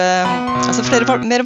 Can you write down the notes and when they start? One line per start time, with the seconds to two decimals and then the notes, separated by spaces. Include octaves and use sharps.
0.25 B3 B5
0.47 C6
0.55 B2
0.85 B2
0.92 F6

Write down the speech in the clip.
eh, altså flere, mer